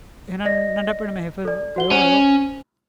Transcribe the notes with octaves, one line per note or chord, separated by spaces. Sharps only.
D5 D#5 A#6
A4 D5
F#4 F#5 G7
C#4 C5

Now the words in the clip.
हिननि नंढपिणु में हिफ़िज़ कयो हुयो